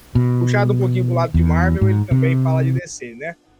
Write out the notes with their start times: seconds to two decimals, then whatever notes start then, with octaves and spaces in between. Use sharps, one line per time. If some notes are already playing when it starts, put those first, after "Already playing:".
0.15 B2
1.34 E2
1.81 G#2
2.11 C3